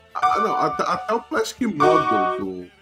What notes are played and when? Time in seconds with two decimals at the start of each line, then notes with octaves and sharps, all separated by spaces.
0.22 F#5 D6
1.80 D#4 F#4 F#5 C#6 D6